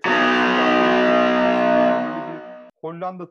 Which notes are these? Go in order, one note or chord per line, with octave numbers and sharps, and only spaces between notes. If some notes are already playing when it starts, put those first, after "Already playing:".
F#3 B3